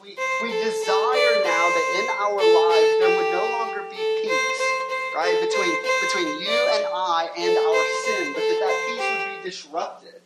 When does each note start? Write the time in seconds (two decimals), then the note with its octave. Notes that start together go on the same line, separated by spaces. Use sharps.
0.18 C5
0.50 A4
0.82 A4
1.13 D5
1.44 C5
2.39 A4
2.70 A4
3.02 G4
3.95 A4
4.28 C5
4.59 C5
4.90 C5
5.22 A4
5.52 C5
5.85 C5
6.47 D5
7.41 A4
7.73 C5
8.04 C5
8.36 A4
8.68 C5
8.99 G4